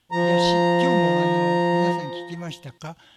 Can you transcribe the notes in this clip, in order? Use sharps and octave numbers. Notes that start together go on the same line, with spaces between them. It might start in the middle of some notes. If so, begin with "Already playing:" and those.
F3 A#5